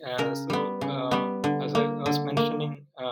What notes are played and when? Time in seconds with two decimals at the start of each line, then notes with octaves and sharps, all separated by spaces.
0.18 C#3 A#4
0.50 G3 B3
0.81 C#3
1.11 G3 B3
1.44 D3
1.75 A#3
2.06 D3
2.37 A#3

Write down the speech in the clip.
Uh, so, uh, as I was mentioning,